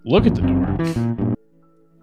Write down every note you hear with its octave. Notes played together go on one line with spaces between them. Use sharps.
A1 F#2 A#2
F#1 F#2 A2 C4
F1 G2
E3
A#2
G2 A#2